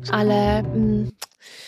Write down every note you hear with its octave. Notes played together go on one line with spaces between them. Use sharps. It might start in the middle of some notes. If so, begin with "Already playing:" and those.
Already playing: B2
G4
B3
D2
D3
A1